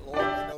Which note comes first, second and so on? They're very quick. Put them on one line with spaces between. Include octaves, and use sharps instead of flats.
D4 D5 G4 E5